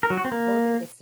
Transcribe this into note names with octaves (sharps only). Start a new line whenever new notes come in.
A#4
F#3
F#4
C4
A#3